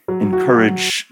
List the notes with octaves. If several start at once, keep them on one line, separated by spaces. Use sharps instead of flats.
F#3
F#4
F#3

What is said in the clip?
encourage